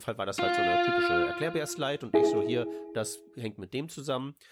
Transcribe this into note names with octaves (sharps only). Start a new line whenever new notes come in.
F4
E4 G#4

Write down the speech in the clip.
Fall war das halt so eine typische Erklärbär-Slide und ich so hier, das hängt mit dem zusammen